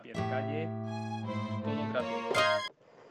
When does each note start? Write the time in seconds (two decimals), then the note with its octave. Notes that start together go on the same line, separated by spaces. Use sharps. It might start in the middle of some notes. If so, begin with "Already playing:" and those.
0.14 A2 G4 E5
0.87 G#5
1.24 G#2 E4 C5
1.65 A3
2.00 A#3 F4 C#5
2.35 G#2 D#4 D#5 F5 C6 G#6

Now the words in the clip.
pie de calle, todo gratuito.